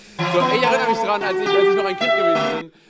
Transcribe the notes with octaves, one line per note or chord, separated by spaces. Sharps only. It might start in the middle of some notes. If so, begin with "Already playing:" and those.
E3
B3
A3
F#4
G4
E5
A3